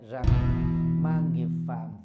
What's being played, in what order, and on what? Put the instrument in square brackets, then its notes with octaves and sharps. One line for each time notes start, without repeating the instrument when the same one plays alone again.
[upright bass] B2 E3